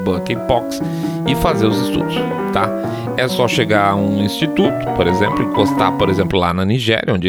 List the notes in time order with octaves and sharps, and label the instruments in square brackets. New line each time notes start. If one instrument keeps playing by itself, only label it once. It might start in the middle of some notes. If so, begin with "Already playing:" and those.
Already playing: [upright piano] B4
F#3
E4
C#4
E3
E3
A#3
G3
D4 A#4
E3
A#4
B3
B4
G3
E4 C#5
A#2
B3
F#3
E3
E3
C#4
A#3
D4 D5
D5
B2 E5
A#3 F#5
F#3 A#5
B5
D4 C#6
C#3 B5
B5
B3 A#5
E3 B5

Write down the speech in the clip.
monkeypox e fazer os estudos, tá? É só chegar a um instituto, por exemplo, encostar, por exemplo, lá na Nigéria, onde